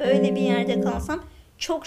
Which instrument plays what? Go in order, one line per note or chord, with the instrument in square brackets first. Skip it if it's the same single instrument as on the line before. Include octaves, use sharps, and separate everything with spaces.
[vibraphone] F#3 G3 C4 G#4 C5 D5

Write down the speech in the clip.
böyle bir yerde kalsam çok